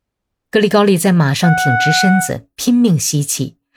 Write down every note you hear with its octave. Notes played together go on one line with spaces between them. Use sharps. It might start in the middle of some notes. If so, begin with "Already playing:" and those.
F#5